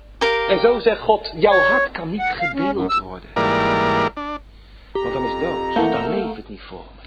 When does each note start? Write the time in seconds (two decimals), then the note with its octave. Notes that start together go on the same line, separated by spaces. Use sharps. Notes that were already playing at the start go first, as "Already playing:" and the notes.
0.21 G4 A#4 F5
1.51 C#5
2.19 F#5
2.40 F5
2.55 C#4
2.72 F#2
2.89 E6
3.36 G#2 E3 G3 A#3 A#4 D5
4.17 D4
4.95 F2 G4 A#5
5.76 E3 A3 A#3 F#5 G6
5.92 E6 F6 G6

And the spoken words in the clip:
En zo zegt God, jouw hart kan niet gedeeld worden. Dat kan niet. Want dan is dood. Dan leeft het niet voor me.